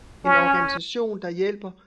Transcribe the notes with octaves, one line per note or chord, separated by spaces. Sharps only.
C#4